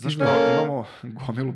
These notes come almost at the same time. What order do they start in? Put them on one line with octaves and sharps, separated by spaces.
C#4 A#3 A4 A#4